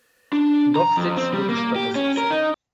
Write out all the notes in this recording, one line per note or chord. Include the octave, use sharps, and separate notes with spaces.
D4
A#5
F2
C4
G3
A#3
G4
C#4
A#4
D#4